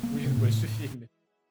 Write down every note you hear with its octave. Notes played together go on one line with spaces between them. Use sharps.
A#3
A#3
C3
A2